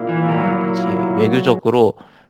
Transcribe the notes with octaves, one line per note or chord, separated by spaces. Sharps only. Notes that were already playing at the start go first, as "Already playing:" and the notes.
Already playing: A#2 A#3 E4
E3
G3
F#3
C#2 C#3